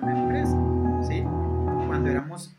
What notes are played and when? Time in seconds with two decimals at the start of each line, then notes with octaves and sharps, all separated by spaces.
0.02 B2 G5
0.23 E2
0.44 E2
0.64 B2
0.85 B2 G#5
1.05 B2
1.26 E2
1.47 B2
1.67 E2 G#5
1.88 B2